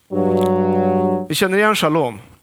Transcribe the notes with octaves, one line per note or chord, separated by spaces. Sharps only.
G2 F#3